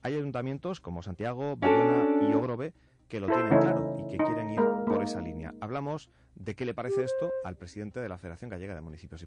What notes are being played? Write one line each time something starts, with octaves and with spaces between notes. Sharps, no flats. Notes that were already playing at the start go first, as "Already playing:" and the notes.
C#4 D4 F#4 A4 D5
E4 A4 C5
C#3 E3 A3 C#4 D#4 E4
D#4
G#3 A#3 A#4
A#3 D#4
G4
C5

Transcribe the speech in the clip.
Hay ayuntamientos como Santiago, Bayona y Ogrove que lo tienen claro y que quieren ir por esa línea. Hablamos de qué le parece esto al presidente de la Federación Gallega de Municipios y